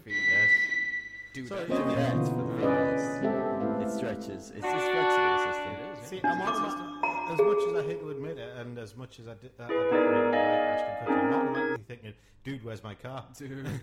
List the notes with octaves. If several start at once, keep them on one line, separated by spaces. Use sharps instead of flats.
B6
A#3 C4 C#4 C5 C#5 D#5
B2 B3
D3 E3 B3 D#4 F4
C#4 G#4 B4 D5 D#5
G#3 B3 C4 G4 A4 E5
A3 E4 B4 F5
D4 F#4
D4
D6
A#5
G#4
E4 G#4 B4
B3 D#4 G#4 A#4 D5
D5 D#5 F5 G#5
C4 C#4 D#4 G#4 A#4
A#4 G#6